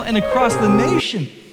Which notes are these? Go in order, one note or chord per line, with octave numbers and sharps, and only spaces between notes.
D#5
C#5
C5
A#4
C3 G#4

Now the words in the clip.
and across the nation